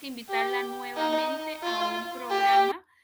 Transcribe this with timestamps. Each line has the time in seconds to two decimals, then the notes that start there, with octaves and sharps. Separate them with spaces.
0.29 G4
0.96 D#4
1.64 F4
2.31 G4